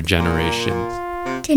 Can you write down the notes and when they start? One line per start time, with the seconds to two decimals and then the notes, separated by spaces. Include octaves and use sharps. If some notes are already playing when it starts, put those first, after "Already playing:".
0.17 A#2 A#3
0.71 F4
1.24 C3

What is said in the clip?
generations? To